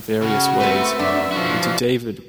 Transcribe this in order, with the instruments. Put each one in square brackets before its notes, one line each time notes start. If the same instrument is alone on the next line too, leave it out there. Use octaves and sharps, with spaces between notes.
[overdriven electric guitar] C#3 [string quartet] F#4
[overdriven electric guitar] A3 [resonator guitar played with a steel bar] C4 B4
[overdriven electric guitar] F#2 [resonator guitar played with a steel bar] D4 [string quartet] E5
[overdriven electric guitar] E3 F#4 [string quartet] F3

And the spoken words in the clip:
various ways. And to David